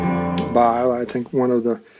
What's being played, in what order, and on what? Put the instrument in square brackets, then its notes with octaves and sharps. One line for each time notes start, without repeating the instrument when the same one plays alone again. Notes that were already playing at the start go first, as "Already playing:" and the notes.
Already playing: [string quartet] F2 D3 G3 C4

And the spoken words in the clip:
buy. I think one of the